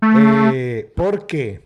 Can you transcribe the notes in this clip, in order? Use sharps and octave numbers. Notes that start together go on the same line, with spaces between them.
A3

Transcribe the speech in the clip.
¿Por qué?